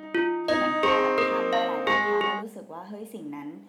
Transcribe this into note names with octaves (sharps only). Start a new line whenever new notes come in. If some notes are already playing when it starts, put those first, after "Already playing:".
Already playing: D#4
F4
D#4 D#5
C4 G#4
A#3 A#4
F5
G#3 G#4
G#4